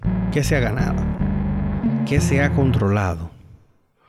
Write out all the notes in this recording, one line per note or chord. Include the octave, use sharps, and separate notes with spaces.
A1 F#3
A1
D1 D2 F#3
F#1 D2 G3
C#3 A3 A#3
E2 A#2 E3 F3